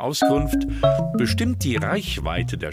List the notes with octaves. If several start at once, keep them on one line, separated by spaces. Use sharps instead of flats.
C#4 D#5 F#5
G#1
C#4
G#1
C#3 C#5 E5
E3
A3
F#2
F#2
F#2
D#3
F#3
B1
B1
B2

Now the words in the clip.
Auskunft bestimmt die Reichweite der